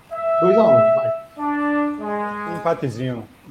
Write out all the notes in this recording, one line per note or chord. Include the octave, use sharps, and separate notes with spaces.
E5
D4
G#3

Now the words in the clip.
2x1, vai. Um empatezinho,